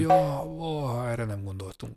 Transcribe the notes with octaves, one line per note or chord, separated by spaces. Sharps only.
C#5 F#5